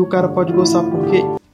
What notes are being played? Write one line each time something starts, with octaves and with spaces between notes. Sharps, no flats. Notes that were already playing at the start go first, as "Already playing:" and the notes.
Already playing: A1 C#5
G2 D3
F4
A1 E4
F4
G2 D3 G4
G4
A4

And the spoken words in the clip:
o cara pode gostar, porque